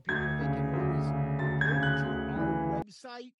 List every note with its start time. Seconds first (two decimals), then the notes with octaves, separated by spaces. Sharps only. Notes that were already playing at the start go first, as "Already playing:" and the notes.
0.09 D2 G#6
0.41 C#3
0.73 D2
1.06 C#3
1.39 D2 A6
1.61 G#6
1.72 C#3
1.83 F#6
2.05 D2
2.36 E3